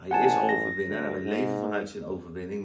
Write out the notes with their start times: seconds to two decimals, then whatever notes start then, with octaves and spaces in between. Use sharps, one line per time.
0.11 A1 F#5 G#5 A5
0.49 A#6
0.88 D2
1.25 G#2